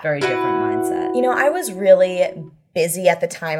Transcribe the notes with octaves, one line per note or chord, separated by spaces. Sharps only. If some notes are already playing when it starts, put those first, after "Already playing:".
E4 F#4 B4 F#5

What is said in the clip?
very different mindset You know, I was really busy at the time.